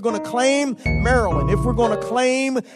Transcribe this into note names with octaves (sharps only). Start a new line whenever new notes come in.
D#4
A#1 D#2 C#7
A#1 C#3 E4 C#6
G4 A#4 C#5 D5